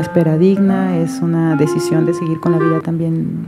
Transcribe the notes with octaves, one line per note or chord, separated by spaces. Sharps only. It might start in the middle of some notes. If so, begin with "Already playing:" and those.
Already playing: F3
G3
A#3
C4
C#4
F4
F4
G4